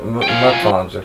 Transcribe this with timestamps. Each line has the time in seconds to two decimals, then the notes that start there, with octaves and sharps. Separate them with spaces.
0.23 G5
0.28 F3 F5 G#5
0.47 A#5
0.53 G#5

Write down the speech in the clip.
moi, quand